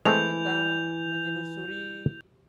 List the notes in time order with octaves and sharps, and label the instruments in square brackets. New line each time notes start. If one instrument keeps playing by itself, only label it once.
[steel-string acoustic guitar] E3 [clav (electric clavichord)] G#3 A3 C4 [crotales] G6 F7